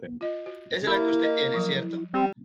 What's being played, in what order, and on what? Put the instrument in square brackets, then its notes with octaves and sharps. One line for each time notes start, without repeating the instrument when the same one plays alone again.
[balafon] F4 D#5
F#4
[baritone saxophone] A#3 [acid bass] E4 [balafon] G4
[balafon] D#5
F3 F#3
[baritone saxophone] G3 [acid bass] C4